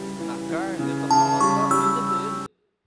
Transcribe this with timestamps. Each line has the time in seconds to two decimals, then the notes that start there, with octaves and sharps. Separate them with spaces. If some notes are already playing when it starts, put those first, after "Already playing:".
Already playing: C#3 E3 G3
0.19 E3
0.49 E3
0.79 C#3
1.11 C#3 A5
1.41 G3 C#6
1.70 G3 E6